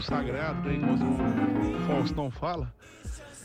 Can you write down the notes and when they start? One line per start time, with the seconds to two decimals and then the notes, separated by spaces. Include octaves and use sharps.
0.10 C#3 B3 C#4
0.29 C#2
0.47 F3
0.65 D3
0.83 F2 A#3 C4
1.01 C3 B3 C#4
1.19 A2 A#3 C4
1.37 B3 C4 D4
1.55 G#3 C#4 D#4
1.74 F3
1.91 D#3 C4 D4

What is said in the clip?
sagrado, né, igual o, o Faustão fala.